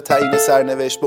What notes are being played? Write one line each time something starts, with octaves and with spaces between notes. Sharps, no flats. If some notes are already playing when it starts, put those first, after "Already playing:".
E5
F5
A4